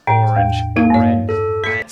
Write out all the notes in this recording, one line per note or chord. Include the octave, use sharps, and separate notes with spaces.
A2 G5
E2
A#3 D#4 G#6
G2 C#5
A4
A4 B6 C#7